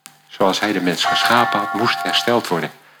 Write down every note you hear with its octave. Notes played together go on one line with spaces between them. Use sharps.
F5 G5 C#6 F6 A6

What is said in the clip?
zoals hij de mens geschapen had, moest hersteld worden.